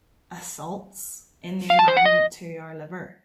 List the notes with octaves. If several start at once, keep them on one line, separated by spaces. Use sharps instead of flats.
F5
A5
C5
F#5
D#5